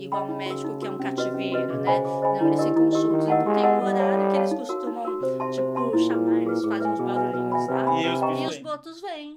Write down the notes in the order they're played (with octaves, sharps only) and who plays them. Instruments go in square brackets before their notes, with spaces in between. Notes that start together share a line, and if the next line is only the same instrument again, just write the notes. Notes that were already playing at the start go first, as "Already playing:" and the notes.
Already playing: [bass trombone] C#3
[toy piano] D#5 G5 B5
D#4
F#4 A#4
D#4
F#4 A#4
[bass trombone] C3 [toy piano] C#4
[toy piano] F#4 B4 D#5
C#4
F#4 B4 D#5
[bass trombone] C#3 [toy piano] G#4
[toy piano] C5 D#5 G#5 B5
G#4
C5 D#5 G#5 B5
[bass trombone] D3 [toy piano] E4
[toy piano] G4 A#4 D#5
[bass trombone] D#3 [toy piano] E4
[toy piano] G4 A#4 D#5
[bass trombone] D#3 [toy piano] G4
[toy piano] A#4 D#5 F#5 A5
[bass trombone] G#3 [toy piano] G4
[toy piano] A#4 D#5 F#5 A5
[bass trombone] G3 [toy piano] A4
[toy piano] C#5 F5 A5
A4
C#5 F5 A5
D#4
F#4 A#4
D#4
F#4 A#4
[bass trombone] C3 [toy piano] C5
[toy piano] E5 A5 C6
C5
E5 A5 C6
[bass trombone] A#2 [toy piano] E4
[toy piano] G#4 B4
E4
G#4 B4
[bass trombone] A2 [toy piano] G#4
[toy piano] B4 E5 G#5
[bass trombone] B2 [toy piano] G#4
[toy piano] B4 E5 G#5
[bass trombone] B2 [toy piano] B4
[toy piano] E5 G#5 B5
[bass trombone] C3 [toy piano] B4
[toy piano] E5 G#5 B5
[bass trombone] C3 [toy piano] B4
[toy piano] D#5 G5 A#5 C#6